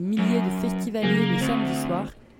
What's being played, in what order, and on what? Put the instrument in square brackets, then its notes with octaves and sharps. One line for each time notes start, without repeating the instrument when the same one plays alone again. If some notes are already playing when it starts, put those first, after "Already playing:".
[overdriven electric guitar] F#2
[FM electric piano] C#3 F#3 G#4 [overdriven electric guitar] A#3
[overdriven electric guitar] D2 [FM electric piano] C4